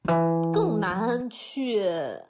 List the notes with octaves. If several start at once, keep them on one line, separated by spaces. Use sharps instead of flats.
D3
E3
F3